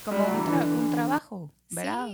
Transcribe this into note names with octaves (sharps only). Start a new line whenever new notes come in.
G3
F#3
E3
D3 E3